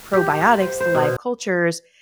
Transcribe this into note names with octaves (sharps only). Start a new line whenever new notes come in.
G4
F4
C5
C5
B2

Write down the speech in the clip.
probiotics, the live cultures,